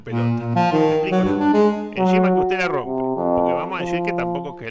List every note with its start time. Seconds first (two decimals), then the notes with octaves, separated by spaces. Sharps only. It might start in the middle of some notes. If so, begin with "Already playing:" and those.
0.08 A#2
0.38 A#2
0.55 F3
0.72 D#3
1.11 F#3
1.24 G2
1.39 D4
1.53 G#3
1.98 F#3
2.36 F#4
2.85 C3
3.17 F2
3.79 F3